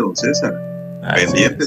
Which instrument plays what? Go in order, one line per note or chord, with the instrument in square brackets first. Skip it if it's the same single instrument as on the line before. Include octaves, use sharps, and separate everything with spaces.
[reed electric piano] C2 C3 F3 [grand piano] D5
[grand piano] C5
[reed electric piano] A2 F#3 A3 [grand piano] C#5